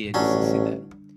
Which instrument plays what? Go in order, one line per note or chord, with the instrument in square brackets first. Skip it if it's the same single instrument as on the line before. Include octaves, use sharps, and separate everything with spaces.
[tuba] A1 [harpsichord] F#3 C#4 D4